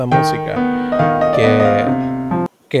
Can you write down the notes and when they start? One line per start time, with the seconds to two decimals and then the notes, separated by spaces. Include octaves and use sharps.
0.12 D#3 G5
0.56 B3
0.92 D#5
0.99 D#3 F5
1.21 D#5
1.33 D5
1.43 B3 D#5
1.60 D#5
1.65 F5
1.87 C3
2.31 F3